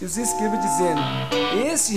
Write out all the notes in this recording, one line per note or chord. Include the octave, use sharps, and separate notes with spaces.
D#3 F#4 F5 A5
C4
C2
D4 B4 D5 F#5 D6